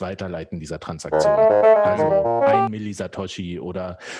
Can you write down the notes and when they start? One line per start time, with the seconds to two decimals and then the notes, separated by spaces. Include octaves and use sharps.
1.12 D#2
1.24 G#3
1.37 A3
1.49 G#2
1.62 A3
1.76 G#3
1.98 D#3
2.10 G3
2.24 A#2
2.41 C#4
2.53 G4